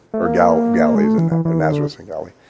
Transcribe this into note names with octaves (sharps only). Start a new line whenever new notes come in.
A3
A#3
G#3
A3
E3
E3
E3
D#3
D3